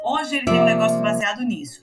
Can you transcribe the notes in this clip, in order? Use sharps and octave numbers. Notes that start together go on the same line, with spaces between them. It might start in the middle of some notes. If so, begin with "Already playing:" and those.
Already playing: D#5
C3 F3 A#3 D5 E5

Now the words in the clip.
Hoje ele tem um negócio baseado nisso.